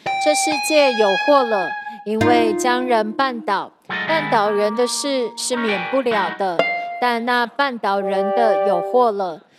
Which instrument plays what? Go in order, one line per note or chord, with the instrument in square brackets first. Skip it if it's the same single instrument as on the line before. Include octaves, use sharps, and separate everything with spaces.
[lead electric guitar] G5
G#5
[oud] D#4 F4
[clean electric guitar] F#3 G#3 A3 F4 D5 D#5
D#3 G3 G#3 B3 E4
A#3
C#4 D#4
F#4 A#4 B4 D5 G5 G#5
F#3 G#3 A3 D#4 E4 F#4
[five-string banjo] F5
[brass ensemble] G4 D5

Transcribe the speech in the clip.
这世界有祸了，因为将人绊倒，绊倒人的事是免不了的，但那绊倒人的有祸了。